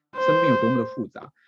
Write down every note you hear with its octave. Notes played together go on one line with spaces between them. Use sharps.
C5